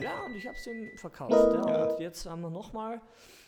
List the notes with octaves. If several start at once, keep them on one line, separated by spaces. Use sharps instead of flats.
B6
A3 B3 E4 A#4 B4 D#5